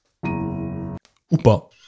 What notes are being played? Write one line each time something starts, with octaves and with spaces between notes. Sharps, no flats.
F#1 E2 A#5 D#7